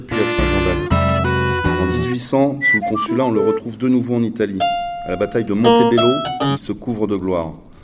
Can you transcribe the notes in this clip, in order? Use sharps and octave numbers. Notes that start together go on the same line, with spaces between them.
A#2 D4 F4
B1 F#2 D3
F2 C3 F#3 G#3 D5 E5 B5
F#4 B4
E2 E3 F3 D4 F#4
B6
F5
D6
E4
A5
A4
F5
A#3
E5
F#5
C#3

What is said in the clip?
puis à Saint-Jean d'Acre. En 1800, sous le consulat, on le retrouve de nouveau en Italie. À la bataille de Montebello, il se couvre de gloire.